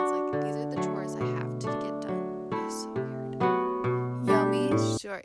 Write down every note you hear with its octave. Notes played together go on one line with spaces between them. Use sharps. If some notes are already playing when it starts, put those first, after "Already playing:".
Already playing: D4 F#4
D3
F#3 A3
B2
A3 D4
F#3
A3 C4 E4
C3
F#3 B3 F#4
B2
G3 D4 G4
A2